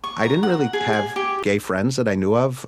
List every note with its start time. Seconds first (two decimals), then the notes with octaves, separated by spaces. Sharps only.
0.04 C#6
0.24 A#5
0.43 F#5
0.73 G#4
0.93 G#5
1.16 G4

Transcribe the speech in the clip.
I didn't really have gay friends that I knew of.